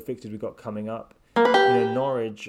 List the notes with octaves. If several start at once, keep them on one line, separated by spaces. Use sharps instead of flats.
A#3
B4
G4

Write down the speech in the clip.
fixtures we've got coming up. you know, Norwich,